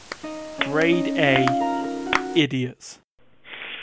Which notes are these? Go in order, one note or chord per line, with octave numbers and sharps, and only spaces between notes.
D#4 D#5
C#4 C#5
D#4 D#5
F4 F5
A#4 A#5
A#4 A#5
F#4 F#5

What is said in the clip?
grade A idiots.